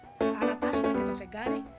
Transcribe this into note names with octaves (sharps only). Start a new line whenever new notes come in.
A3 C#4
B3 D4
B3 D4
A3 C#4
A3 C#4
G3 B3
A3 C#4